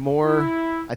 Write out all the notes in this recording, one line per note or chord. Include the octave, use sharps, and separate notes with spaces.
E4